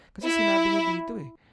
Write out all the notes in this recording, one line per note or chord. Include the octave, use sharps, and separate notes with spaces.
E4